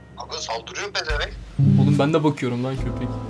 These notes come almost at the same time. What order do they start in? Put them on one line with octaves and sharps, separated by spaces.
C#3 G#2 G3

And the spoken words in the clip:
Aga saldırıyor pezevenk. Oğlum ben de bakıyorum lan köpek.